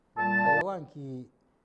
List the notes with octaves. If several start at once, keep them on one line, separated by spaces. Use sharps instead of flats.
A#2 G3 A5
A#2